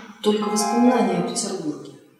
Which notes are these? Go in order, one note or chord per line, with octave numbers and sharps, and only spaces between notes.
A3 G4 G#4 G#5 C6 E6
F5 G5 G#5
A4 A#4 D#5 F5 G5
A#3